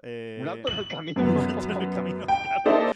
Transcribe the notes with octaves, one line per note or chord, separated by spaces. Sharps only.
F#7
F#2 B3
G5
A#3 D#4 A4 C5 D5 E5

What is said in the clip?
Eh, un alto en el camino. Un alto en el camino, claro.